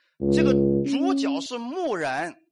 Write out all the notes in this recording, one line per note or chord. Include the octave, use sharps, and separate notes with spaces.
C#2
C#4